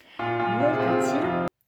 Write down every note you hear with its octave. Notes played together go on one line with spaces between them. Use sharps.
A#2 F4
A#2 F4
C3 F4
F4 G#4
C4
F4 G#4
C3 G4
F4
D#4
F2 F4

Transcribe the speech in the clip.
Mon petit loup